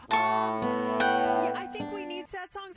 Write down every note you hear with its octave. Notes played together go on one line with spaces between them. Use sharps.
A2 A5 C#6
B3
F#5 G5
D4